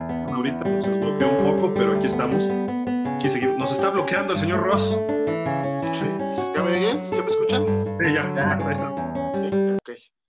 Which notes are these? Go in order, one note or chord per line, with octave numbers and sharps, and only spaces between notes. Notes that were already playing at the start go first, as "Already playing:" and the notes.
Already playing: E2
B3
B3
E2
G3
G3
D3
C#4
G3
D3
G3
D2
B3
G3
B3
B3
B3
C#3
G4
G4
C#4
G4
C#4
D4
G2
A3
G2
A3
D4
E3
C#3
C#4
E3
G3
C#4
F#4
F#3
F#4
F#3
A4
A4
G2
G2
G2
D3
F#3
G2
C#3
C#4
E2
C#4
G3
G3